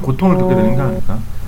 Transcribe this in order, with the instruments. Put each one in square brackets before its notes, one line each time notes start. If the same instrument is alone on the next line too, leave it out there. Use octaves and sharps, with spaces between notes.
[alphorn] F#3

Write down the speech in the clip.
고통을 겪게 되는 거 아닐까?